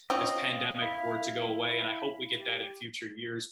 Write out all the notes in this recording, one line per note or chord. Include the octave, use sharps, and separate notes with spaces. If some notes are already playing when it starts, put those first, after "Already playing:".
C4 C#4 F4 D#5 F5
E4
G4